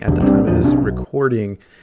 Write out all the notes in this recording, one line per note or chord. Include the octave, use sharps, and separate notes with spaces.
F1 B1 E2 D3
C2 G3 C4 D4
E2 A#2 D3 F3
B1 C3 C#4 D4
B1